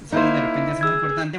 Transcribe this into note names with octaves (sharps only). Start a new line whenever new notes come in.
A#3 D#4 E4 C5
G#4 E6 G#6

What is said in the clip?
Soy de repente así muy cortante.